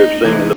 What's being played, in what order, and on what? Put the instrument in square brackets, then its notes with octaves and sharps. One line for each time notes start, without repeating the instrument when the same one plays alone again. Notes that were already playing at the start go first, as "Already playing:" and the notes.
Already playing: [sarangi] D#4
[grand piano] C3 E3 G#3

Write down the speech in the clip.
have seen in the